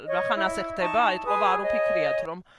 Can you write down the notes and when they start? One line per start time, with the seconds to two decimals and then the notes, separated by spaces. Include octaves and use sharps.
0.06 C#5 D#5
0.35 E4
0.81 D#4 A5 C#6
1.26 G#4 B4 G#5 D#6
1.62 C#5 D#5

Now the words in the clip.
რახან ასე ხდება ეთყობა არ უფიქრიათ რომ